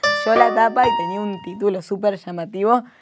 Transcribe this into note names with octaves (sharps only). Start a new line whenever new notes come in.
D5
F#4 D#5 D6
A#5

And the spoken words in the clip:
yo la tapa y tenía un título súper llamativo.